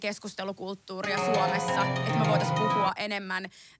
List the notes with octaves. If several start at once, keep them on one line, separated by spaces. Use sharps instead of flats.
G#4
F#3
F3
B4
C3
D5
D#5
D#3
F3
B4
D#5
E4